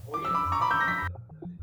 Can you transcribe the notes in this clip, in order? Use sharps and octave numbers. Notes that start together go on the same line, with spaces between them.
D6
E6
B5 D6
A#5 C#6
B5 D6
E6 G6
A#6
B6